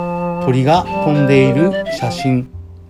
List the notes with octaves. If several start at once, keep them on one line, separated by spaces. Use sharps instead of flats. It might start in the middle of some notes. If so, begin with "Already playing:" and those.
Already playing: F3 A5
G3 A5
C5
A#4
C5
D5
E5
F3 G5
F5